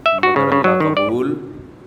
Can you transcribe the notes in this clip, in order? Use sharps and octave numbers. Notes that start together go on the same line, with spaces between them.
E5
F#4
C#3
C#3
F#3
D#3
D5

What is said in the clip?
مگر اللہ قبول